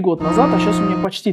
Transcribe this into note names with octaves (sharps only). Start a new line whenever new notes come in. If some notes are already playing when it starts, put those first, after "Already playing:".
F3 D#4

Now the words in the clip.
года назад, а сейчас у меня почти